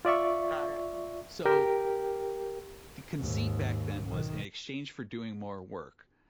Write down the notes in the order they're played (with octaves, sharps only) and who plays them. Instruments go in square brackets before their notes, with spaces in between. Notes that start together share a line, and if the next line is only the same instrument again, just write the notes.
[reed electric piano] F4 D5 E5 C#6
G4 A#4 G5
[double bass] D#2 G#2
B1 D#3